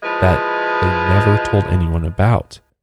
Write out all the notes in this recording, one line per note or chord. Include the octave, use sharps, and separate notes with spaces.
F3 G#3 E4 B4 D#5